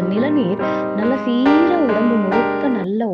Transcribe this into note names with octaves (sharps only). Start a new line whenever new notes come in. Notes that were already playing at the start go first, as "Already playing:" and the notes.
Already playing: A#2 G3 C4 D#4
A#2
G3 C4 D#4
G#3
D4 G4 A#4
G#3
D4 G4 A#4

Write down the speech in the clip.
நிலநீர் நல்ல சீரா உடம்பு முழுக்க நல்ல